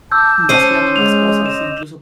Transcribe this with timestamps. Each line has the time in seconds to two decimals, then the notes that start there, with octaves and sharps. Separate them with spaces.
0.12 A5 D6 E6 G6
0.49 C#4 C5 D#7
0.96 G#3 F7
1.46 D#5 E7